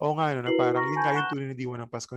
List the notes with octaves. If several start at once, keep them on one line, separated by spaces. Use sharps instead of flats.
E4 F#4 A#4 B4 C7 F#7
A#5 C#6 F6 A#6
G#5 A5 B5 C#6 G6 G#6
F#5 C#6 F#6 E7 G7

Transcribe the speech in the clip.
Oo nga, no, na parang yun nga yung tunay na diwa ng Pasko.